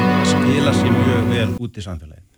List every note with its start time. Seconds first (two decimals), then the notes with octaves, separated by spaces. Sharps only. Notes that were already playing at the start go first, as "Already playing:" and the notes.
Already playing: G2 D3 F#3 B3 F#4
0.57 A1 G2 F#3 B3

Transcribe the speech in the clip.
Það skila sér mjög vel út í samfélagi